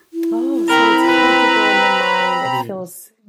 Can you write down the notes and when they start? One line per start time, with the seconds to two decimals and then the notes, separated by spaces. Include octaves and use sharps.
0.14 E4
0.69 C4 A#4 A#5 B5
1.06 B4